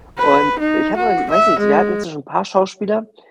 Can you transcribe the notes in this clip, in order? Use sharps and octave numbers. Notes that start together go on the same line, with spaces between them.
B4
D#4
F#4
E5
G#3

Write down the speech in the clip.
Und ich habe, weiß nicht, wir hatten jetzt schon ein paar Schauspieler